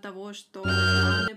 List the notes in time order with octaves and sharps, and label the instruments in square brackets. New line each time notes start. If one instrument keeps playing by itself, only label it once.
[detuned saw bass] F#2 [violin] F6 G6